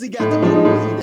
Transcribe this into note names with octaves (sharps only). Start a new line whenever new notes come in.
A2
D#4
F3 G#3 D4
D#4
A2